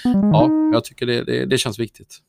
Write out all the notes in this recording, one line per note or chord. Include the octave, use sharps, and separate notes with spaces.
B3
G3
G#3
D#3
D#4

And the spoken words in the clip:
ja, jag tycker det, det, det känns viktigt.